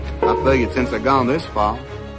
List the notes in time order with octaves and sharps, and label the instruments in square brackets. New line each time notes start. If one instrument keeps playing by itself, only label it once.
[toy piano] E4 F#4 A4 A#4 C#5 A#5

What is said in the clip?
I figured since I'd gone this far,